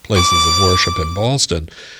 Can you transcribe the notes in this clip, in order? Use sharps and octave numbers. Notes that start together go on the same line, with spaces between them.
D6